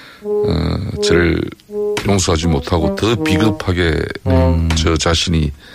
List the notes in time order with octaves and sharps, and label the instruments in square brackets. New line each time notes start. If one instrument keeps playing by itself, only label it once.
[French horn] G#3
G#3
G#3
B3
G3
D#3
C3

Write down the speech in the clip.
어, 저를 용서하지 못하고 더 비겁하게 음. 저 자신이